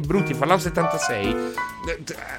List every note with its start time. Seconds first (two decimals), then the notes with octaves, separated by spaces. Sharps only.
0.15 D#3 F#4 D7
0.80 D5 E5 F#5 A5 C#6 D6
1.02 F5 F#5 C6 F#6 D#7
1.24 B3 F4 A4
1.58 B5 C#6 F#6 B6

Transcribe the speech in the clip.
brutti. Fallout 76. Eh,